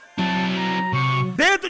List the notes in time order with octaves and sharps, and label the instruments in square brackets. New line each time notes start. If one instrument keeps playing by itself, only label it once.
[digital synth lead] F#3 [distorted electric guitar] C4 E4 [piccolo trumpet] A5
[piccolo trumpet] A#5
[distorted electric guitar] C3 [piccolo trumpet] C#6